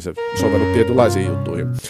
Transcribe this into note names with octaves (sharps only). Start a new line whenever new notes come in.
A#4
F#2 C#4
G2 C3 F4
C#4
B2